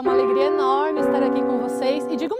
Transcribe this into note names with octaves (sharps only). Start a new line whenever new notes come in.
F4 G4
B3 C#4